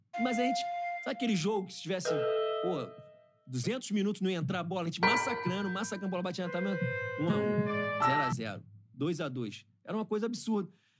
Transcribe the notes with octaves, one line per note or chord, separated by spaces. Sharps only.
F5
A4 B4 D#5 E5
A#4 B5 G6 B6 D7
B4 C5
G#3
D5
G4 E5 A5 E6 A#6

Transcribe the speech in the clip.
Mas a gente. Sabe aquele jogo que se tivesse, pô, 200 minutos não ia entrar a bola, a gente massacrando, massacrando, a bola batia na tábua, 1 a 1 0 a 0 2 a 2 Era uma coisa absurda.